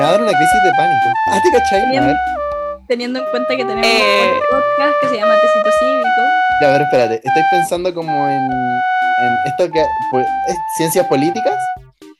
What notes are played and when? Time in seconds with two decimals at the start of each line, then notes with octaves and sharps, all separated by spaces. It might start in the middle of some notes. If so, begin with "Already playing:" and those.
Already playing: D#5
0.33 F#5
0.73 G5
1.14 A5
1.54 G5
1.96 F#5
2.36 D5
3.18 D#5
3.59 G4
4.00 C5
4.40 D5
5.22 D#5
5.64 D#5
6.05 F#5
7.27 G5
8.08 G5
8.49 F#5
9.72 A5
10.13 G5
10.54 A5
10.95 G5
11.35 F#5